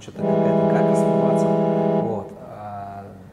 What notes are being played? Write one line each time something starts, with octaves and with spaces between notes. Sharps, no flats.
E3 G3 G#3